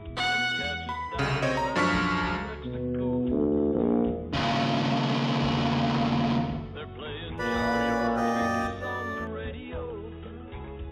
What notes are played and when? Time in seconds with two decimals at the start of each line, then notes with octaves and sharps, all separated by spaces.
0.17 F#5
0.89 B5
1.18 C2 C#3
1.42 C4 C#5 D#5
1.57 A#5
1.75 F#2 F3 D4 C#6 F6 B6
2.65 B2
3.30 D2
3.74 A#1
4.33 D#2 C#3
7.39 A#2 B4 D5 B5
8.16 D5 D#5 G5
8.81 D5